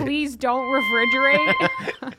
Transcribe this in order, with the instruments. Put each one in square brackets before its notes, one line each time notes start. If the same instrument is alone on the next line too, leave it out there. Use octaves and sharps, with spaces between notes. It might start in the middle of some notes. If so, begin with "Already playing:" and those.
[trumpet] C6